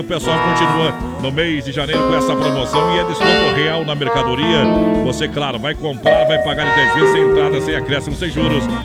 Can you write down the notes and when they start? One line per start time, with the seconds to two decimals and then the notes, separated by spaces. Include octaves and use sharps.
0.23 B2 E3 A#4
1.93 G#3 C4
2.42 D#4 C#5
2.73 C4 A4 A5 B5 C#6
3.20 G3 A3 F#4 F5
4.05 A#3
4.43 A3
4.63 E3 F3 D#4
6.06 D5 D#5 F#5
6.60 F#4 A#4
7.01 D#3 G4 B4
8.37 B2 A#3 C5